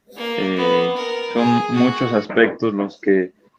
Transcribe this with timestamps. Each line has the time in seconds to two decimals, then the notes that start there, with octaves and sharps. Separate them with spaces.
0.17 A#3
0.57 B3
0.96 A#4
1.36 G#4
1.75 F#4